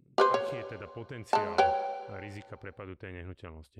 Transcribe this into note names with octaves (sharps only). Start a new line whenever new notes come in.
G4 B4 C5
C#5
G#3 A5
B4 C#5 G5